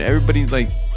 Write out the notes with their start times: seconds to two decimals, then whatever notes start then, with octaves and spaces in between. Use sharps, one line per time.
0.08 G#2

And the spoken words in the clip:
Everybody like